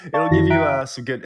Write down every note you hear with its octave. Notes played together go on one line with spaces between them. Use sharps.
D5 F5 A5 C#6 A6
F#2 D#3 E3 E4 F#4 A#6
E5 G5 A#5 F#6 B6 D7